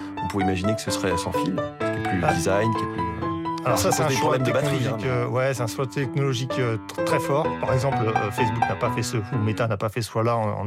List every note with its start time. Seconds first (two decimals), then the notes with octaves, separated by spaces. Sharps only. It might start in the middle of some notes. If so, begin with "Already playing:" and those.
Already playing: G2
0.17 A5
0.40 D3 F#5
0.64 E5
0.87 G2 C5
1.11 B4
1.34 D3 B4
1.58 D5
1.80 A2 E5
2.05 F#5
2.28 E3 G5
2.52 B5
2.63 B5
2.75 A2 C6
2.98 B5
3.22 E3 C6
3.45 B5
3.68 G2 C5
3.92 G5
4.15 D3 A5
4.40 E5
4.50 D5
4.62 G2 E5
5.09 D3
5.56 G2
6.03 E3
6.50 G2 D5
6.98 E3 C5
7.10 B4
7.24 C5
7.44 E2 B4
7.67 C5
7.92 B2 F#5
8.16 G5
8.38 E2 A5
8.62 G5
8.85 B2 B5
9.32 F#2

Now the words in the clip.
On pourrait imaginer que ce serait sans fil, ce qui est plus ah. design, qui est plus... Alors, ça, c'est un choix technologique. De batterie, hein, ouais, c'est un choix technologique très fort. Par exemple, Facebook n'a pas fait ce ou Meta n'a pas fait ce choix-là en,